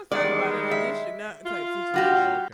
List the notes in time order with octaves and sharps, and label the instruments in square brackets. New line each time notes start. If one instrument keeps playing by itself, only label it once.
[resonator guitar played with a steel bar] E2 D5 [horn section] D#3 G3 G#3
[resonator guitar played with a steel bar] E5
[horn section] F4
[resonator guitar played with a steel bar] G3 F#4 G4